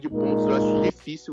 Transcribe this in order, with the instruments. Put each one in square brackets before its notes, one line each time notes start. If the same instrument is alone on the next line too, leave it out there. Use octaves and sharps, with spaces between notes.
[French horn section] A#2 G#3 D#4 A#4